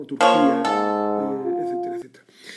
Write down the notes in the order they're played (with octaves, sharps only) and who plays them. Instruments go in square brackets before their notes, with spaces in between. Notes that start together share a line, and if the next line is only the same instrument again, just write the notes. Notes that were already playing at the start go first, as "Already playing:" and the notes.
[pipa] F3 C#5 [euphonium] A#3
[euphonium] G#2 [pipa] A4
[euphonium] F4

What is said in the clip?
O Turquía, eh, etcétera, etcétera.